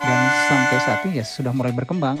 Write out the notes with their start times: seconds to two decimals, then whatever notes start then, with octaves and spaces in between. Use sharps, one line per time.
0.01 D4 F#5 C6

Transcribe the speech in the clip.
Dan sampai saat ini ya sudah mulai berkembang.